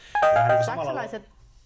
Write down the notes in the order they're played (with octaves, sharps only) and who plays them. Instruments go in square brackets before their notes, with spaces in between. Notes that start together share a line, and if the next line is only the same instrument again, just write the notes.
[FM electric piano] G#5
D#5 G5
F5 G#5
D#5 G5